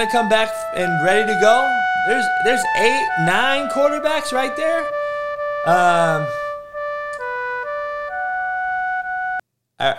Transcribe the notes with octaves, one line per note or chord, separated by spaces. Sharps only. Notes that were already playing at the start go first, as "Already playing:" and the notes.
Already playing: A5
E5
F#5
F#5
A5
F#5
E5
D5
D5
D5
D5
D5
B4
D5
F#5
F#5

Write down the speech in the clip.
to come back and ready to go? There's there's eight, nine quarterbacks right there. Um, I,